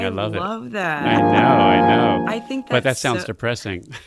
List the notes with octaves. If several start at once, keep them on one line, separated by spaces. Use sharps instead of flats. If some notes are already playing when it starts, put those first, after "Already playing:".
D#2 G#2 F3 A#3 D4 G#5